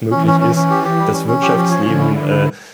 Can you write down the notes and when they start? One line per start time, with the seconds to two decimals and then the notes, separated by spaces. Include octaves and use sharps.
0.11 E3 C#4
0.27 C#4
0.40 C#4
0.56 C#4
0.70 G4
0.84 G4
0.99 G3
1.13 C#4
1.27 C#4
1.42 F3 G4
1.57 C#4
1.71 C#5
1.85 D3 C#4
2.00 E4
2.16 E4
2.30 E4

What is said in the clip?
möglich ist, das Wirtschaftsleben äh,